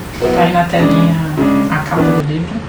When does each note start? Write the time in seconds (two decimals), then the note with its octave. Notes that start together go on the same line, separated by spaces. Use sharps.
0.20 F#3 B3 E4
0.79 C#3 G#3 D4
1.37 C#3 G#3 D4
1.95 E3 B3 D4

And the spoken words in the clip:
Tá aí na telinha a capa do livro.